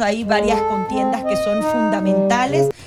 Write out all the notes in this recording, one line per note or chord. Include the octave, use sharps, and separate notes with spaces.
G#3
A4
C4
D#5
D#4
G3
C#3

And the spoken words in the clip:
Hay varias contiendas que son fundamentales.